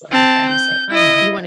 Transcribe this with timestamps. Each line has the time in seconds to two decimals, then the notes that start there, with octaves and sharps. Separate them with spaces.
0.11 C4 A5
0.49 G6
0.91 E4 D#5